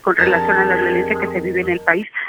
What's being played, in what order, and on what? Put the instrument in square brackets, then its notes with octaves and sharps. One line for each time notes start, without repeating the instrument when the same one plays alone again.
[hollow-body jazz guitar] F2 [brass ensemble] D4 G4 G#4 [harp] A#4 D#5 A5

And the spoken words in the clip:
con relación a la violencia que se vive en el país.